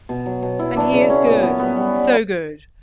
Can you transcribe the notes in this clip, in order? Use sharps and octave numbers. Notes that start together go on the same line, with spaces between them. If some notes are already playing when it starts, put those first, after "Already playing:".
B2
F#3
B2
F#3 E4
F#3 D4
C#3
F#3 C#4
A#2 B3
F#3 B3
G3 B3
G3
G3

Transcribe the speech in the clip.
And he is good, so good.